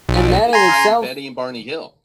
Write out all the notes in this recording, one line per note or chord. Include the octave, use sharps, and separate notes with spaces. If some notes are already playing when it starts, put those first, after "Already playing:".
B1
G#5 A#5 C6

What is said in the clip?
And that in itself, Betty and Barney Hill.